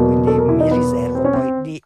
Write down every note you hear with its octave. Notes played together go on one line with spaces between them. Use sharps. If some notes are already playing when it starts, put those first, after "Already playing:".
Already playing: E2 B2 F#3 A#3
A4
A#4
E4
D#4
B3
C4
C#4
C4